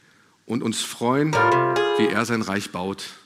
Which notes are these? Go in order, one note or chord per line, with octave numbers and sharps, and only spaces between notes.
A2 G3 F4 A#4
C3
G#4